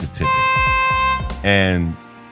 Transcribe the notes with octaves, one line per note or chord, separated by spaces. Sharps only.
C5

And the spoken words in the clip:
to tipping, and